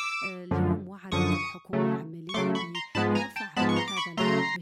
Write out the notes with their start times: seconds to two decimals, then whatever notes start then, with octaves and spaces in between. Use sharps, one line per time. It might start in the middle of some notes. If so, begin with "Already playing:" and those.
Already playing: D6 E6
0.51 F#2 D3 F3
1.12 F#2 D3 F3 C#6 D#6
1.73 C#3 F#3 A3
2.29 C#6
2.34 C#3 F#3 A3 C6 D6
2.55 B5 C#6
2.75 A#5 C6
2.95 G#2 F3 G#3 B3 A5 B5
3.15 G#5 A#5
3.36 G5 A5
3.56 G#2 F3 G#3 B3 A5 B5
3.69 C#6
3.76 A#5 C6
3.88 D6
3.97 B5 C#6
4.17 C#3 F#3 A3 A#5 C6